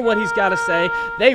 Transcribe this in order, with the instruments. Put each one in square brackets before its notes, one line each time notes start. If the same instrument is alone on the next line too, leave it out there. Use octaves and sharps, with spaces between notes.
[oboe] A#4